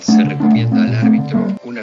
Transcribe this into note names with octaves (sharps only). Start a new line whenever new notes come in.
A3 D4
D3
A3 D4
A#2
A3 C4
A#2
A3 C4
D3
G3 A#3